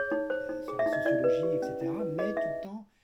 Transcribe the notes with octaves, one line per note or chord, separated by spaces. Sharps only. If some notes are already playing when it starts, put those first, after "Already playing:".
Already playing: G#4 C#5
D#4
C5
D#4
G#4
E5
D#4
D#5
E4 D5
B4
G4
C#4
E4
B4
G#4 D#5
D#4 E5